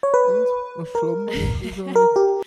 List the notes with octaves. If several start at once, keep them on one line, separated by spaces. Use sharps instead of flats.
C#5
B4
A#4
A#4
G4